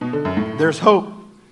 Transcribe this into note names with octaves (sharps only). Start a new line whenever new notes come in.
B2
D3
F#2
A2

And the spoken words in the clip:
There's hope.